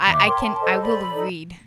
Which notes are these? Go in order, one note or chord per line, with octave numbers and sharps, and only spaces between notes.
E5 D6
A#4 C#5 G5 C6
A5
A4 C5 D#5
D5 B5
D#4 A4